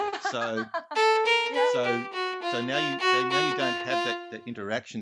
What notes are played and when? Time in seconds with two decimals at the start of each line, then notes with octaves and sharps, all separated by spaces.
0.95 A4
1.26 A#4
1.54 B4
1.84 G4
2.13 F#4
2.42 F4
2.72 F4
3.00 F#4
3.31 F#4
3.60 F4
3.90 F4